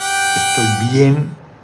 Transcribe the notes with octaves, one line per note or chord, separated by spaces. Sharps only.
G4 F#5 G5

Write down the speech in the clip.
estoy bien,